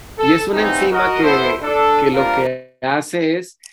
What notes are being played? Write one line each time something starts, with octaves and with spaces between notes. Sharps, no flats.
A4
E3 G3 B3 C4 D#4
F#4 A#4 D#5
B3 E4 A4 C5
D4 A4
F3 G3 A#3 D4 F4 A#4